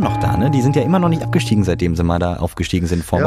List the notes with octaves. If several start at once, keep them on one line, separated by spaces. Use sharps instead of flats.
A2 D4 G#5
A#2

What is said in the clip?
noch da, ne? Die sind ja immer noch nicht abgestiegen, seitdem sie mal da aufgestiegen sind, vor ja,